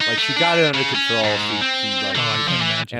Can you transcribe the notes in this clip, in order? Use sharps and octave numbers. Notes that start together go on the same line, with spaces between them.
D#4
A3
D4
C#3
C#4
G#2
C4
D3
F3
E3